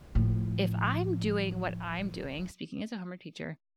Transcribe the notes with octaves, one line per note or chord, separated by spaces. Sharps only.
A2 F3